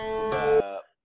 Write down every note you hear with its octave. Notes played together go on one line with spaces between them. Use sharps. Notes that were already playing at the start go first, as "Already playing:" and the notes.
Already playing: A3
D3